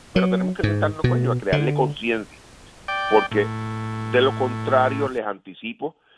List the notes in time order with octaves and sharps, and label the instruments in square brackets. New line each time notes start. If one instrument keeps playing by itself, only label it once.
[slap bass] F#3
G#2
B2
D3
[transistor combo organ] D5 G5
A2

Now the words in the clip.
Pero tenemos que sentarnos con ellos a crearle conciencia, porque de lo contrario les anticipo